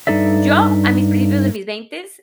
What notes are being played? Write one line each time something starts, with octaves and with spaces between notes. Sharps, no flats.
G2 D#4 A4 D5 E5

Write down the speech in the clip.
yo a mis principios de mis 20,